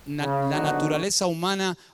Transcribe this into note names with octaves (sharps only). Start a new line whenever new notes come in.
C#3
A#1 B2 D3 F#3 D#4 F#4